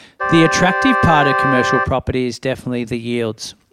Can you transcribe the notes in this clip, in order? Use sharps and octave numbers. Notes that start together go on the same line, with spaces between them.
G4 C5 D5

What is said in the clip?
the attractive part of commercial property is definitely the yields.